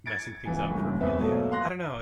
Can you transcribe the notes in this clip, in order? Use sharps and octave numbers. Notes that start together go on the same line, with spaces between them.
G#6 A6 C#7 D7
C#2 E3 G#5
F#1 G2
E2 B3 C4 B4 E5
B2 F#3 A3 A#3 A4
F5 C6 F#6 A#6